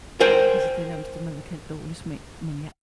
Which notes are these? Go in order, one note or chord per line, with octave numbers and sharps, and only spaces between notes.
A#4 C5 G5 G#5